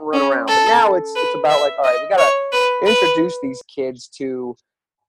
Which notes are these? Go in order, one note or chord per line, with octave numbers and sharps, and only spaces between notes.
C#4
A4
B4
E5
D#5
C#5
B4
B4